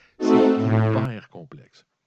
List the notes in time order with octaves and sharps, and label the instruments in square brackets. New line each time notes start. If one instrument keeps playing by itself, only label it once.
[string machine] A3 C4 D#4 F#4 A4
[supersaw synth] A2